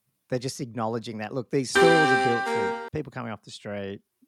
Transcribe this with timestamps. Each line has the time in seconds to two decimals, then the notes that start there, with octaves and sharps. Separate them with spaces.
1.75 C4 G4
2.46 A#3